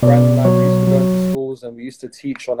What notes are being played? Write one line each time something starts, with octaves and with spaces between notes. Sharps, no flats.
B2 D5
F#3 C#5
F#3